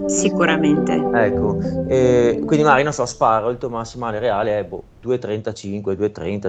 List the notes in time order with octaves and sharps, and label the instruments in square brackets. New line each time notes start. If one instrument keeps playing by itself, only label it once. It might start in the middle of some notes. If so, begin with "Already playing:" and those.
Already playing: [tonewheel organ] G3 D4
F#3
G4
B3
G3
E2
C4
D3
A3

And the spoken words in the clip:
Sicuramente. Ecco, eh, quindi magari non so, sparo, il tuo massimale reale è boh, 2,35, 2,30,